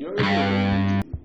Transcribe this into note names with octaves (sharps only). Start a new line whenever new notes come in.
B1 G2